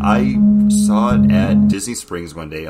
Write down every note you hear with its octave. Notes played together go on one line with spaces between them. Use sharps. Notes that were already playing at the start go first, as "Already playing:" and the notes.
Already playing: D#2 C#3 G#3
G#3
F#2 C#3 G#3
A#3
G#3